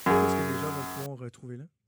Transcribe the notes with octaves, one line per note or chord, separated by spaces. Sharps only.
F#2 G#4